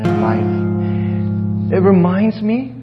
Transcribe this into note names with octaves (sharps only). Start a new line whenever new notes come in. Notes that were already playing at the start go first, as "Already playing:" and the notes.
G#2 F3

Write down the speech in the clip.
in life. It reminds me